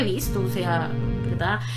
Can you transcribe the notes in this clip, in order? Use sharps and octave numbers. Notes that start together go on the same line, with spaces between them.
A#2 C#3 F3 G#3
D2 G2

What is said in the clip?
he visto, o sea, ¿verdad?